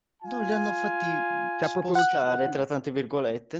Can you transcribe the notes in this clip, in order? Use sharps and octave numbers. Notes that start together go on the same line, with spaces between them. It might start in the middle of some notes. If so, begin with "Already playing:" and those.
F4 G#5
F#5 F#6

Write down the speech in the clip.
No, li hanno fatti Cioè, spostare tra tante virgolette.